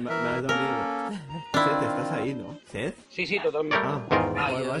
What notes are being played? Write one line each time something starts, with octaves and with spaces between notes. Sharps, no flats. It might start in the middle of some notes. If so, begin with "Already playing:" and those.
E3 A#4 E5
A#3 C#4 A4 A#4
A#5
D#3 C4 D4 E4 F4
G3 A3 G4 A#4 C#5 D5
E2 G#2 D#3 F4 A#4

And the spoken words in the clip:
me has dado miedo. Seth, estás ahí, ¿no? ¿Seth? Sí, sí, totalmente. Ah, Ay, joder,